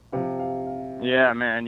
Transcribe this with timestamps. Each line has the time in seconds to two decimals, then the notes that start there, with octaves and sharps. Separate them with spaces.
0.12 C3 F3 F5
0.39 F5
0.67 F5